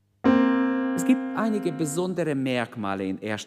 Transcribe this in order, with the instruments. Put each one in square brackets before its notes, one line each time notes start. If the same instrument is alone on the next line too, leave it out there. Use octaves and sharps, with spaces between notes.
[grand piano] A#3 C4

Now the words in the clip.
Es gibt einige besondere Merkmale in 1.